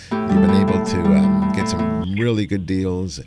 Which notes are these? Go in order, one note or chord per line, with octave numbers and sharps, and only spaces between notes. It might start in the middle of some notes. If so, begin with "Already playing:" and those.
A2 G4
G3
A4
A2 G4
A2
A2
G3
A2
A2
A2
A2